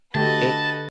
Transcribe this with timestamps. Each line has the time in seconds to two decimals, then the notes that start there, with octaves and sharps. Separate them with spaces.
0.15 D3 A3 F#4 G4 A4 B4 D#5 A5